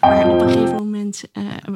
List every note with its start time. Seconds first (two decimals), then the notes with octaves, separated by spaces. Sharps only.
0.03 F2 D#5 G5
0.24 F3
0.45 C3